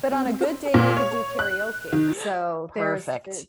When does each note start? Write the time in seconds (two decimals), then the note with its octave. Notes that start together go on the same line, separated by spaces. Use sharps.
0.12 C4
0.74 A#2
0.97 C#5
1.39 F#6
1.92 D#3